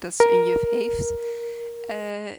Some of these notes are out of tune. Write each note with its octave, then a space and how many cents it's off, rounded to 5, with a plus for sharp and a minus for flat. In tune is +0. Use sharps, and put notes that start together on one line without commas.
A#4 +10